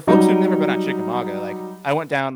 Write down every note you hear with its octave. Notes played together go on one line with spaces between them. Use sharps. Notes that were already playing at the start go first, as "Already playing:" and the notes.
F#3 G3 D#4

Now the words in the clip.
folks who've never been on Chickamauga. Like, I went down